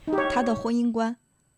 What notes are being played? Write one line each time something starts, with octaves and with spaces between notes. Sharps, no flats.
D#4
G4
C#5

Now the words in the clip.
他的婚姻观